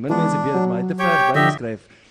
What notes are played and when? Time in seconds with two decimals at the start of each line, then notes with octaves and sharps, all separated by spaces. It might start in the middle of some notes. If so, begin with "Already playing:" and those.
0.10 E3 G#3 B3 D4
0.55 F#3
0.99 G4 C#5 G5
1.35 D3 F3 G4 D#5 E5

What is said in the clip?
Min mense weet dit, maar hy het 'n vers bygeskryf